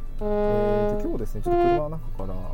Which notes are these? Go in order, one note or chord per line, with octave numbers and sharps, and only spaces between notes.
G#3
F4